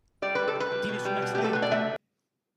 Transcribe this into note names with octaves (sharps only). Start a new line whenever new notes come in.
G3 D5
G3 B4
A4
G3
B4
G3
B2
G3
B2
A3 G4
A4
B2 B4
D5
A3 E5